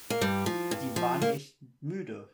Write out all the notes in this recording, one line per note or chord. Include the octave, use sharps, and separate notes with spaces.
A#3
G2 G3
F3
G2
F3
A#3